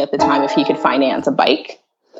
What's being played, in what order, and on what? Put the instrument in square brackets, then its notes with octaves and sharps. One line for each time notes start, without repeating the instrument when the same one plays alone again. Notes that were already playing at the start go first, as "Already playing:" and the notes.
[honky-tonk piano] C#4 D#4 A4 E5 G#5 A5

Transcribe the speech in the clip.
at the time if he could finance a bike.